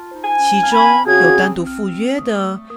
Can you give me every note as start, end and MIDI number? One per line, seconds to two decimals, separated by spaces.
0.25 0.99 80
0.73 1.06 83
1.07 1.50 49
1.07 1.37 66
1.07 1.50 68
1.07 1.45 92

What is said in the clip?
其中有单独赴约的，